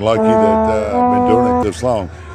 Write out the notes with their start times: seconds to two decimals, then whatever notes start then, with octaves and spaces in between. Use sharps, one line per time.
0.16 A3
0.92 B3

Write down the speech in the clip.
lucky that uh, I've been doing it this long.